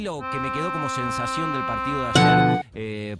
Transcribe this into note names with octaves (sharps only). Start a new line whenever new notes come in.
C4
B2 D3 F3 F#5